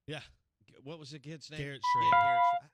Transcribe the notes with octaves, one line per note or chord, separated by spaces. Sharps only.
B5
F5